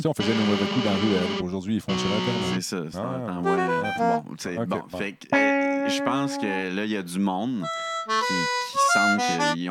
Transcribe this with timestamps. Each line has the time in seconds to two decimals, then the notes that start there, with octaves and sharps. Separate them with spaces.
0.20 G3 G#3
1.89 B2 F#3
3.45 G4
3.56 F#4
3.68 B4
3.84 G5
3.98 A#3
5.32 C#4
7.63 E5
8.08 A3
8.22 B4
8.76 C#5
8.89 F5
9.18 B3
9.39 D4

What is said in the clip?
on faisait nos mauvais coups dans Ruelle. Aujourd'hui, ils font sur Internet. C'est ça. Ah. Ah. Bon, tu sais, Ok, bon, bon. fait que, euh, je pense que là, il y a du monde qui, qui sentent qu'ils